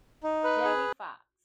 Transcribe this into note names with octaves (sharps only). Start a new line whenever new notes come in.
D#4
B4
G#4